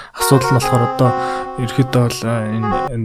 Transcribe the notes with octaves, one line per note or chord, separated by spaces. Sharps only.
F#4 A#4
C5
F#4 A#4
C4 G#4
C4 F#4
C4
F#4
F#4
G#4
C4 F#4